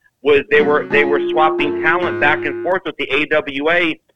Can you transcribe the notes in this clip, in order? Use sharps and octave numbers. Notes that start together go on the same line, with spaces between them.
C3 F#3
D3 G#3 F4 G#5
F#2 A3
G#2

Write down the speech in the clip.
was they were they were swapping talent back and forth with the AWA